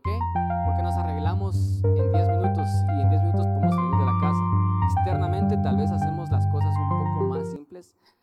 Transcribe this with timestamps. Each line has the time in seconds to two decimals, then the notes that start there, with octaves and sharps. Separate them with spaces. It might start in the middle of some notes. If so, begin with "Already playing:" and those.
0.05 F2 C6
0.21 A#5
0.35 F3 G5
0.50 F5
0.65 F2
0.95 F2
1.25 G2
1.54 G2
1.84 G2 A#4
1.99 C5
2.14 G2 F5
2.29 F5
2.44 G3 G5
2.58 G5
2.74 G2
2.88 F5
3.03 G2
3.34 G3
3.63 F3 F5
3.72 D6
3.78 C6
3.93 G2 A#5
4.07 D6
4.22 F3 C6
4.52 G2
4.82 F2 A#5
4.97 G5
5.12 D3 F5
5.27 F5
5.42 G3
5.71 G3
6.01 D3 G5
6.31 G2
6.61 G2 A#5
6.76 C6
6.91 F3 C6
7.06 A#5
7.20 F3 G4
7.35 A#4